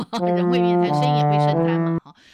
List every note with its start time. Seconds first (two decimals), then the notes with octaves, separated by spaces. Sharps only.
0.19 F3
0.86 D3
1.53 E3